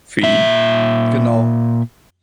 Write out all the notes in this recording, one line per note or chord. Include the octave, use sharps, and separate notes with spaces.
A#2 E5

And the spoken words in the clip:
für ihn. Genau.